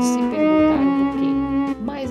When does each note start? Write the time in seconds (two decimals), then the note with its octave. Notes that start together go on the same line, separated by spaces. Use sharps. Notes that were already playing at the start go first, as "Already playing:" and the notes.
Already playing: B3
0.36 D#4
0.79 C#4
1.21 C#4